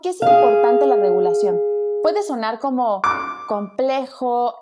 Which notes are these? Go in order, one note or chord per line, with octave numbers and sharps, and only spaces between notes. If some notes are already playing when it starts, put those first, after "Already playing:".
G#4 F5
D6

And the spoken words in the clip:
qué es importante la regulación. Puede sonar como complejo,